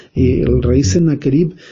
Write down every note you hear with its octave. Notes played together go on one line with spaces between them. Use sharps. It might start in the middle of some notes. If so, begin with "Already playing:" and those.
F2
E1
C#2
E2
F#2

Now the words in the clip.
eh, el rey Sennacherib,